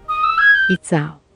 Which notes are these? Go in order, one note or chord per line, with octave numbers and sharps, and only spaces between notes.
D#6
E6
G#6
G6